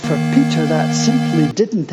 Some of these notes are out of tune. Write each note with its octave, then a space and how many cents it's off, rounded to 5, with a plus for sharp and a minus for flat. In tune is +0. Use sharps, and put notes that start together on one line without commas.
D#3 +0 A#3 +20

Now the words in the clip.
for Peter, that simply didn't